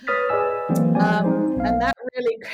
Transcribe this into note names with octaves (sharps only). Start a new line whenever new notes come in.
B4 C#5 D#6 F6 A6 B6
G#4 B4 D5 D#5 G#5 E6
E3 F#3 A#3 C4
F3 G3 D5 G5 G#5
C4 D#4 C5
B1 B3 F5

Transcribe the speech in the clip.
Um, and that really,